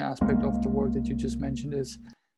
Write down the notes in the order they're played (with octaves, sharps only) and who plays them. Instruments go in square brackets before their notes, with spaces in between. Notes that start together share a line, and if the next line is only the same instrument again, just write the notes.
[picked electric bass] C2 G#3 A#3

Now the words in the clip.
aspect of the work that you just mentioned is